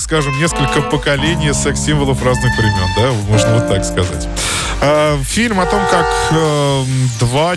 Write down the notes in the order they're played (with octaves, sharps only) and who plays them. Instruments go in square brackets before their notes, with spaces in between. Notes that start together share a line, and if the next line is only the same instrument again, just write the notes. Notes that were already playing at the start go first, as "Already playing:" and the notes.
[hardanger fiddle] C5
A3 B3
[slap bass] C#2
[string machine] A5
[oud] F3 D4
[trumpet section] G4 A#4 F#5 A5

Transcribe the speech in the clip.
скажем, несколько поколений секс-символов разных времен, да, можно вот так сказать. А, фильм о том, как э, два